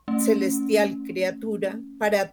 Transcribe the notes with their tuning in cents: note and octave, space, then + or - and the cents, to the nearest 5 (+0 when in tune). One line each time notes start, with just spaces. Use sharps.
A3 +35 C#4 +0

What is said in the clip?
celestial criatura para